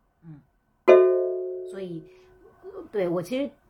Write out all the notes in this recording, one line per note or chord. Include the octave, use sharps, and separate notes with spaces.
F#4 A4 C5 D#5 E5